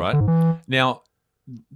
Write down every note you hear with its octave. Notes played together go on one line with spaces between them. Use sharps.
D3
G#2
E3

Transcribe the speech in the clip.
right? Now,